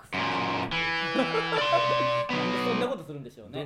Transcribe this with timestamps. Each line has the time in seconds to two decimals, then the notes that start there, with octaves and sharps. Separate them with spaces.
0.14 F#2 A#2
0.72 E3
1.57 D5 C6
2.30 F#3 B3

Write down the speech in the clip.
草妻の教室。なんでそんなことするんでしょうね。